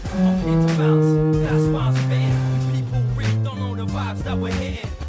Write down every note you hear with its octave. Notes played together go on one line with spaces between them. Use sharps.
F#3
E3
D#3
D#3
C3
B2
A2
G2
F#2